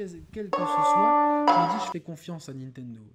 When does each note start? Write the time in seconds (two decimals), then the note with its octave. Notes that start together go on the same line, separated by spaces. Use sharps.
0.53 D4 C#5
1.48 F#3 F5 B5